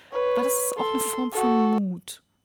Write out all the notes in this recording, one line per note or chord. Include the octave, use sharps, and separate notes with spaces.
B4 C#5
A4 C6
F#4 A4